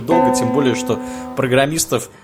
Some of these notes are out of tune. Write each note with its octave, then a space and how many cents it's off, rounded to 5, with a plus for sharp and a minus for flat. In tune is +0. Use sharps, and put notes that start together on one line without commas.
B3 +35 C5 +30 A5 +25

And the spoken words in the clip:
долго, тем более, что программистов